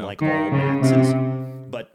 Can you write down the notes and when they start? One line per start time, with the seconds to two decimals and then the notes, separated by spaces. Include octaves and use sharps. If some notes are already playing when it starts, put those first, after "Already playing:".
0.21 D#3
0.52 C#3
0.82 C3